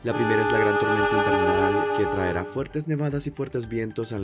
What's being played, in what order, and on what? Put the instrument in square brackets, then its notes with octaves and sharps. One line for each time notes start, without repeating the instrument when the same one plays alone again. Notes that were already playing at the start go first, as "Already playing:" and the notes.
[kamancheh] D4 G#4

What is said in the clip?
La primera es la gran tormenta invernal que traerá fuertes nevadas y fuertes vientos al